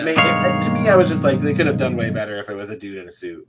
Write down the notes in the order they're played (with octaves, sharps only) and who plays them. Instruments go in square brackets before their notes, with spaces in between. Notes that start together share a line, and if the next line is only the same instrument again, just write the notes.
[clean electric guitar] B1 G2 D#3 G#3 C#5 F5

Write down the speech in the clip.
Yeah. It, to me, I was just like, they could have done way better if it was a dude in a suit.